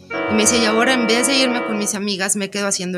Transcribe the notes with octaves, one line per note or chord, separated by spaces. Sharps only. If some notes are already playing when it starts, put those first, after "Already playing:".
D#3 F#3 B3 E4 A#4